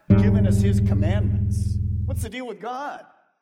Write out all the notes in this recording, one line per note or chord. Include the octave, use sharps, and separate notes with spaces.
E1 G#2 G3